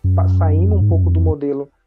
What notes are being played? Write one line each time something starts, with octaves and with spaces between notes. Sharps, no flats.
F#2
F2
G#2
F#2
F2